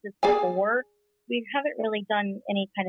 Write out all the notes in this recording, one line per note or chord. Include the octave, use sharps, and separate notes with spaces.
G#4 D5 G#5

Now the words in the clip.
this before. We haven't really done any kind